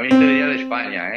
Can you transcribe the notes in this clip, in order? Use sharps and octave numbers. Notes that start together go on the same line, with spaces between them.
C4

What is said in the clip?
mí te diría de España,